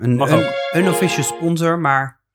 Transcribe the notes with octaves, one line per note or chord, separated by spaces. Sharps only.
C#5 F5
A#3 F4 G#4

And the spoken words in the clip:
Een, Mag een unofficial sponsor, maar